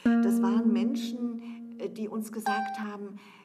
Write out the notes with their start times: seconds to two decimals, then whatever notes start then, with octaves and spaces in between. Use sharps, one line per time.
0.06 A#3
2.46 G5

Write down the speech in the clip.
Das waren Menschen, äh, die uns gesagt haben,